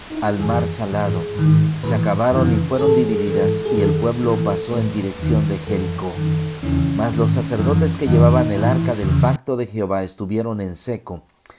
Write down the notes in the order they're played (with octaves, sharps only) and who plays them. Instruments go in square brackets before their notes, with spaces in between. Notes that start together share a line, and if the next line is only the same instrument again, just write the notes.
[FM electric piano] D#4
E4
F#2 E3 G#4
G#2 E3
G#2 D#3
A2 E3 B4
F#2 C#3 E3
G#4
A2 E3 A4
G#4
G#2 E3 A4
G#4
F#2 D#3 A4
A2 E3
A2 E3 B4
E2 D#3
F#2 E3 A4
F#2 D#3
E2 C#3 E3 C#4
G#2 D#3
F#2 E3
F#2 D#3 D#4
D#4
A2 E3 E4
E2 C#3 E3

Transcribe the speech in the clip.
al mar salado, se acabaron y fueron divididas, y el pueblo pasó en dirección de Jericó. Mas los sacerdotes que llevaban el arca del pacto de Jehová estuvieron en seco,